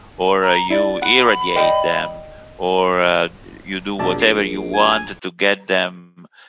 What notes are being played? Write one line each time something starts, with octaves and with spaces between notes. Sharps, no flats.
A#5
E4 D5
F#5 B5
D5 D#5 G5
E1 A#1 D5 A5
C7 D7
G#5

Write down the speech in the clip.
or uh, you irradiate them or uh, you do whatever you want to get them